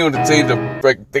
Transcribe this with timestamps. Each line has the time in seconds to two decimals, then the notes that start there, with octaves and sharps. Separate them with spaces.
0.15 F1 D#2 B2 G#3 E4 D#5 F#5 D#7